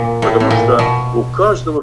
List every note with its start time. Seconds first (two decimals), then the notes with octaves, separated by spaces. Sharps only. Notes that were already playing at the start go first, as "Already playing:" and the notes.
Already playing: A#2
0.22 A2
0.40 A2
0.51 A#2
0.79 B2